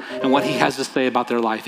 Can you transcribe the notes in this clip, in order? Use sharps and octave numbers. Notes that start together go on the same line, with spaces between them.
C3 D#5
C5
F3 D#5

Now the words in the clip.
and what he has to say about their life.